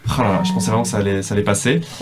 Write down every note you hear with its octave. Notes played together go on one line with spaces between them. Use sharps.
F#3 A#5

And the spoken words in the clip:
Oh là là, je pensais vraiment que ça allait, ça allait passer.